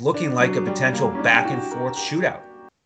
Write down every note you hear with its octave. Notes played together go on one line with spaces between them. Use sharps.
D4
F#3
G3
A#3
C#4
D4
G4
F#4
A#4
A#4
G4